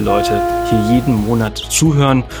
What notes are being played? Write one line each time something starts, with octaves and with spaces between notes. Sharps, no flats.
F4